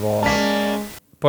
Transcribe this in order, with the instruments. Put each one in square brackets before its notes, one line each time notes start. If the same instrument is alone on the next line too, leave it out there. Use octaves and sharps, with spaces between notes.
[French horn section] G#3 [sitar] A#3 C#4 [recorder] D5 [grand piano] A5 B6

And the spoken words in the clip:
var på